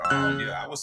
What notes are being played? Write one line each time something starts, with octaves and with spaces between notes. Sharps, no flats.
E6
C#3 F#6